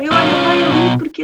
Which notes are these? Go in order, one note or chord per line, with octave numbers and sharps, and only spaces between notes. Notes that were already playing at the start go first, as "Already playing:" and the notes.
A#2 F#3 C#4 F4
B2 F#3